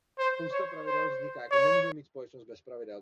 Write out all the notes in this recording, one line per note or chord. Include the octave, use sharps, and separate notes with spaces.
C5
C#5
C5
C#5